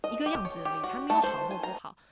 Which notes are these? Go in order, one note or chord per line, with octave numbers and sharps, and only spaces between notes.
D#5
G4
C#5
G4
F#4
A3
C5
G#5
A#5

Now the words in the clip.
一个样子而已，他没有好或不好。